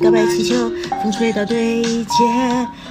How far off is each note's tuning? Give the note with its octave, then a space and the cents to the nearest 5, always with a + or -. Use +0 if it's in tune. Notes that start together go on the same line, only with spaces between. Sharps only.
F4 +10
G5 +0
A#5 +35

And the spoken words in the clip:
告白气球，风吹到对街，